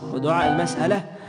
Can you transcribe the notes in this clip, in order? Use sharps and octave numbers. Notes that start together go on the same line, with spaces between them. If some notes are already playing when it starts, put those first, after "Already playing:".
Already playing: C3 D#3 F#3
C3
F#5
B3 G5
B2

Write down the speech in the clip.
ودعاء المسألة